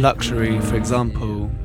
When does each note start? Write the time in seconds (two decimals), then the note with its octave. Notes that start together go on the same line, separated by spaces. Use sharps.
0.19 A#2 D3 F#3 A#3 D#4
0.39 A2
0.45 G#2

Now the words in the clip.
Luxury, for example,